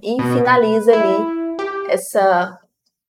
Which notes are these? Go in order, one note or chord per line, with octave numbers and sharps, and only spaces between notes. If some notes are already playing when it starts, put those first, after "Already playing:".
B2
B4
E4
G4